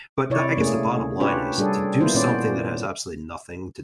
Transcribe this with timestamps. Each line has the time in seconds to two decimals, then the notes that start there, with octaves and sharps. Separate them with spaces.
0.30 C3 E4 C#5 D5
0.57 A3 A#3 C#4 G#4
1.20 C#4 D4 F4 G4 B4 C#5
1.58 G3 D4 G#4 A4 D5
2.01 D#3 A#3 B3 E4 F4 C5
2.14 A#2 B3 C#4 C5 D5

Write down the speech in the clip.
But I guess the bottom line is to do something that has absolutely nothing to